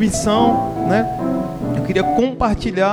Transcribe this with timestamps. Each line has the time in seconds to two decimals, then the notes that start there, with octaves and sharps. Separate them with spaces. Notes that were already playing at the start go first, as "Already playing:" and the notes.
0.14 E5
0.34 A2 G3 C4 E4 G5
0.76 B2 A3 E4 F#5
1.18 F#3 C4 E4
1.61 B2 A3 D4
2.02 D4 F#5